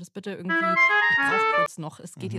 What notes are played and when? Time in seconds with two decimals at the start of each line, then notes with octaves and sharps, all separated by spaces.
0.49 E4
0.62 E5
0.76 C6
0.90 G#4
1.02 A#5
1.18 C#4
1.31 A4
1.53 D5